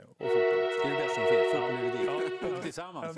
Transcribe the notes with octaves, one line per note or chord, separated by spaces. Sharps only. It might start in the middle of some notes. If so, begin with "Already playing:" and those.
F#4 A#4 E5